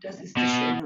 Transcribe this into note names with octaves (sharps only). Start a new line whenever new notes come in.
B2